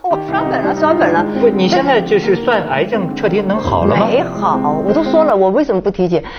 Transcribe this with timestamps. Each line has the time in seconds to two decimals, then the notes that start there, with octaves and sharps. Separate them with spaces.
0.11 D#3 G4
0.28 C2
0.36 D#4
0.46 C3
0.64 G3 D4
0.77 D#4
0.81 G#2
0.90 F4
0.99 D#3 D4
1.16 G#3
1.35 C4
1.52 D3
1.69 F3 F4
1.88 C4
1.96 G4
2.06 D3
2.23 A#3 A#4
2.40 G#2
2.58 D#3
2.76 G#3
2.93 C4
3.11 D3
3.29 G3 A#4
3.46 A#3
3.55 C5
3.65 C3
3.82 F3 C5
4.00 C4
4.09 D5
4.17 C3
4.35 G#3
4.53 C4
4.71 D#3
4.88 G#3 C5
5.06 C4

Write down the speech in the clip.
我刷粉了，刷粉了。不，你现在就是算癌症彻底能好了吗？没好，我都说了，我为什么不体检？